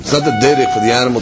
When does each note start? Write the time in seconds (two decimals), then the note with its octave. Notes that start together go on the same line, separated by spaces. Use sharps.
0.23 F#5